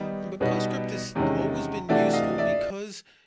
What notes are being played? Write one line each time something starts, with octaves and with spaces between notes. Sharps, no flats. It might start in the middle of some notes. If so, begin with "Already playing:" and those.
Already playing: D#3 G3 B3 D#4
B2 G3 B3 D#4 F#4 B4 C#5
E2 C3 D#3 G#3 C#4
C3 E3 A3 D4 F#4 D5 E5
D#5 F5
D5 E5